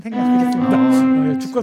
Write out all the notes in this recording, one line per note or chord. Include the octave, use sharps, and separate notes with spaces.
B3
C4